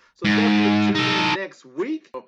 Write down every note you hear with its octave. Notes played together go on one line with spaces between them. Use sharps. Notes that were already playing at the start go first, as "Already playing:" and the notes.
G#2
D#4 A4